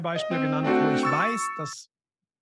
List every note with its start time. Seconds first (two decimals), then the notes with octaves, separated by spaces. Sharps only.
0.16 D#5
0.31 C4
0.63 A3 C4 D4 F#4
1.03 C#6 E6 A6